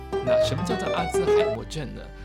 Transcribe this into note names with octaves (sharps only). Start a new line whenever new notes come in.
G4
D#5
A2
F3
F#4
D5
F#5
G4
G#4
E5